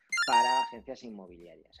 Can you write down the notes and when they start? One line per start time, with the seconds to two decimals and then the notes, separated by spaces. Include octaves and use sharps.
0.12 C7
0.17 F6
0.22 A6
0.28 F6
0.33 A#5